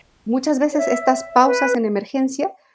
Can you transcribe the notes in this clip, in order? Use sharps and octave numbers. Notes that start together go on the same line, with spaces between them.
C#5
E5
B4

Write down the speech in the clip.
Muchas veces estas pausas en emergencia